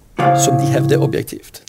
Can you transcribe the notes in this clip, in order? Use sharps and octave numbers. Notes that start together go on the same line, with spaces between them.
A2 C#3 F3 D5 F5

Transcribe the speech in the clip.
som de hevder objektivt.